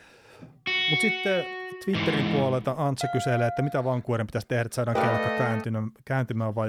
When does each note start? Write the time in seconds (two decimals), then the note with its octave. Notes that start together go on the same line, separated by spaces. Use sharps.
0.67 F#4
1.95 G#2 E3
3.01 F5
4.95 A3 B4 D5 D#5 F5 G5